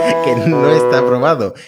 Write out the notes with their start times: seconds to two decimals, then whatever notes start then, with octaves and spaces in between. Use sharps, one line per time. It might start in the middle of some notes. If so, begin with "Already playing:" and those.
Already playing: E3
0.52 B2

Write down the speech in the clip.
que no está aprobado.